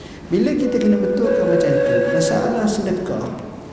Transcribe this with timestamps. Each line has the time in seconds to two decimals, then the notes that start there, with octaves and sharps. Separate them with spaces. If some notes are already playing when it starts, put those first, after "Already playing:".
0.55 B4
1.23 C#5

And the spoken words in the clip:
bila kita kena betulkan macam tu masalah sedekah